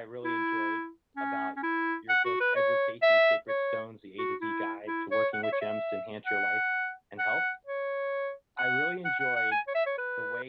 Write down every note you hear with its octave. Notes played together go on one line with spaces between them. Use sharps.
E4
C#4
C#4
E4
F#5
F#4
B4
C#5
E5
C#5
F#4
E4
E4
C#5
F#5
E5
C#5
E5
F#5
F#5
C#5
F#5
F#5
F#5
F#5
G#5
C#5
E5
C#5
B4